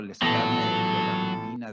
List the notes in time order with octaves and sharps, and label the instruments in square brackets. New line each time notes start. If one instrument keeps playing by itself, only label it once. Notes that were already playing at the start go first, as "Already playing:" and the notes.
[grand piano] A1 A#6 [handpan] A#2 B3 [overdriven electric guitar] F#3 [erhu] A4